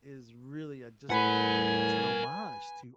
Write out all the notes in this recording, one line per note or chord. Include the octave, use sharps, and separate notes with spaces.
A2 A#4 B4 F#5 G#5 B5